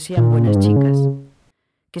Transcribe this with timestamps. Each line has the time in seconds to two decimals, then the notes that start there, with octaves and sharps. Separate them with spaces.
0.17 A#2
0.47 G#2
0.56 G2
0.65 G#2
0.76 C#3